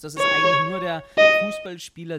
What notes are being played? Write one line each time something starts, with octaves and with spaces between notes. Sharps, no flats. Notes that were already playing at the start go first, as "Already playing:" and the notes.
C#5
D#5